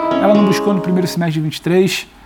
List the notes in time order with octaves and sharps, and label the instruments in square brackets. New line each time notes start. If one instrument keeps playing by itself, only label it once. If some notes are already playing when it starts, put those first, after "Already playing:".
Already playing: [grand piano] D#4 [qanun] E4
[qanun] C#4
G#3